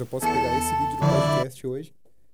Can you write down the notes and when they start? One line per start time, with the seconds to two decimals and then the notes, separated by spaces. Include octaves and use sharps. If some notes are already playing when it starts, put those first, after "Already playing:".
0.22 E2 A4 A5 C#7
1.02 D3 F3 E4 D5